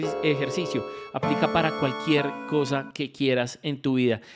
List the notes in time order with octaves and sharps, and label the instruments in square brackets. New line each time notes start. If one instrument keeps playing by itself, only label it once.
[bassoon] D2 [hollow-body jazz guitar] G#4 F5 [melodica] C#6 E6
[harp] A3 [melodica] D4 C#6 [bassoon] A4 [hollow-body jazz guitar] C5 D5 F5
[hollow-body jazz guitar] C#4 F5 [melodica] B4